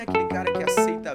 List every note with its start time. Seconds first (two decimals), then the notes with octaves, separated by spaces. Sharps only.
0.08 F#2
0.15 A4
0.31 F#2
0.47 B4
0.55 F#3
0.67 B4
0.77 A3 A4